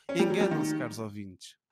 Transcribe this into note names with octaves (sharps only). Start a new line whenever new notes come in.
C#4
G3
F#3
G3
D#3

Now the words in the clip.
Enganam-se, caros ouvintes.